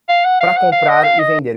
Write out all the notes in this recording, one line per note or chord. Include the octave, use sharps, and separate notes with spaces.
F5
F#5
F5
F#5
F5
D#5
F5
D#5